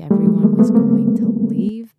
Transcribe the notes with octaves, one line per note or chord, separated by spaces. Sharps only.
G3 A3
F#3 G#3
G#3 A#3
A3 B3
A#3 C4